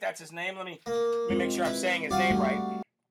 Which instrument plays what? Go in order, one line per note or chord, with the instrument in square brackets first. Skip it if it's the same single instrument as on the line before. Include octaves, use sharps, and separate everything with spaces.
[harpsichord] A#3
[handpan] G#3 C4 F4
[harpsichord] E4 B4
[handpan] G3 F#4 [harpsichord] D5 F5 F#5
[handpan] G3 A3 F#4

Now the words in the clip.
That's his name. Let me let me make sure I'm saying his name right.